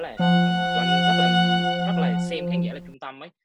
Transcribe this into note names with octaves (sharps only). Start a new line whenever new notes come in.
F3 F#5